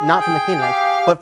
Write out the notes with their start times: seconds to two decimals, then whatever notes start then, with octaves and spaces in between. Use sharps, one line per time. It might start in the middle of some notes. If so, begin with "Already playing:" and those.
Already playing: G#4
0.20 G5
0.61 G4 F5